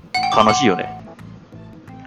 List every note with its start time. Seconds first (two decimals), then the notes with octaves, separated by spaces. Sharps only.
0.14 F#5
0.23 G5
0.32 D6
0.40 C6
0.49 F#5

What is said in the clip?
悲しいよね。